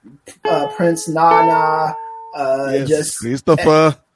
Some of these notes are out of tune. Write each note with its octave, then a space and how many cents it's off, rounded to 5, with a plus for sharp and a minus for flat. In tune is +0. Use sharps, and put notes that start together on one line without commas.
A4 -45
A4 +40